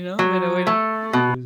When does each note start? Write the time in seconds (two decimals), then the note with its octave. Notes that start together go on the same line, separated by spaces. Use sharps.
0.19 F#3
0.67 A3
1.13 B2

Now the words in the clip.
¿no? Pero bueno.